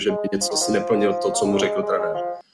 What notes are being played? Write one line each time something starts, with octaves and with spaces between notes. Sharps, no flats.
G#3
F3
D#3
F3
A#3
G#3
G3
G#3
G#3
G#3
F3